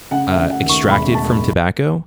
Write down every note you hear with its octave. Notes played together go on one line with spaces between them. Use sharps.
C#3 F#5
E5
C#3
F#5
D#2
C#6
E1 B5
E1 A5